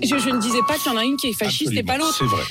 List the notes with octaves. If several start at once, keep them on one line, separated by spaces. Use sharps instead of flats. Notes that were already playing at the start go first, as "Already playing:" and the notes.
Already playing: B2 F#3
E6
E6
C#6
D#6
C#6